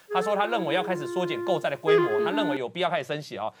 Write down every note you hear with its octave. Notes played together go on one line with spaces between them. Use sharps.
G#4
A4
G#4
F4
E4
E4
G#4
F4
G#4
F4
G#4
D4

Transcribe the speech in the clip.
他说他认为要开始缩减购债的规模，他认为有必要开始升息哦。